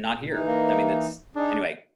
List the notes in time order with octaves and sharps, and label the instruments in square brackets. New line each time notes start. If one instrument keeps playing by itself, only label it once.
[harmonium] A#2
E3 D#4
[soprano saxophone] A#3
[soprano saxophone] D4 [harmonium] D#4 G#4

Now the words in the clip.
not here. I mean, that's anyway,